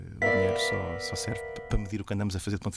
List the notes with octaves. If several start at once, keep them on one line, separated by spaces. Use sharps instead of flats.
B3 A#4 D5 E5 F5 B6